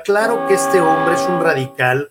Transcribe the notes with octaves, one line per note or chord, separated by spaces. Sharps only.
E3 B3 C#4 G4 C#5